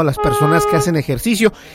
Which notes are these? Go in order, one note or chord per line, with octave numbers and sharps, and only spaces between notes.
G#4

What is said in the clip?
a las personas que hacen ejercicio